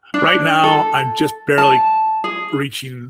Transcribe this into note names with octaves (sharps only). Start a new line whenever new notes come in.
D4
A4
A5
G#4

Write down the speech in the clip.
right now I'm just barely reaching